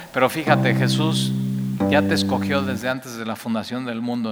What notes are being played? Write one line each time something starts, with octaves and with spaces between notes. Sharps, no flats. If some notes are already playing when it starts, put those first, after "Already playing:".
C2
G2